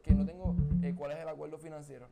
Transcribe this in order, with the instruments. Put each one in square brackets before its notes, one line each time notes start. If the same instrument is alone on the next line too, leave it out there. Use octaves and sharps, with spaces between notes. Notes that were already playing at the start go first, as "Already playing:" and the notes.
[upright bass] G3
F3
D3
F3